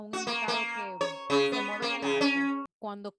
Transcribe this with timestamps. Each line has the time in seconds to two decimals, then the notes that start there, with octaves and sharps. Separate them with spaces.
0.13 F#4
0.27 A#3
0.48 A#3
1.01 C#5
1.30 C#3
1.52 B3
1.82 A#3
2.02 C#3
2.21 C#4